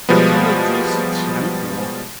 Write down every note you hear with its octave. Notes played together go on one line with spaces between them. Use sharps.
B2 F3 G3 G#3 B3